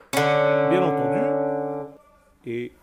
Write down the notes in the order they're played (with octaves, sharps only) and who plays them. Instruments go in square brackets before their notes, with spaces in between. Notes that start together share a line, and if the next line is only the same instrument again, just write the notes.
[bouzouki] D3 C#4